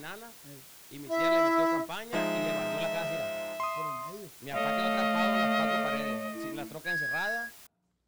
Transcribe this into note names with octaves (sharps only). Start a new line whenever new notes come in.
E4 E5
F3 G#3 D#4 E5
C6 D#6
A3 C#5 D#5 F5
E4
G#6